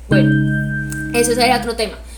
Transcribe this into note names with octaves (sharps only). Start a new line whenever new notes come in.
C#3 G#3 D#4 G6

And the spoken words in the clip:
Bueno, eso sería otro tema.